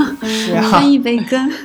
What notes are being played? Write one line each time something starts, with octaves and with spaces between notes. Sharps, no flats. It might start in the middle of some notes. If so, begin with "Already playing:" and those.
A3
A3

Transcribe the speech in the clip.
是啊，分一杯羹。